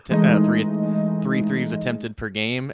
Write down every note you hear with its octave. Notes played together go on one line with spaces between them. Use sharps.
E3 G#3 A3 D#4 D#5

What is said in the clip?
uh, three, three threes attempted per game.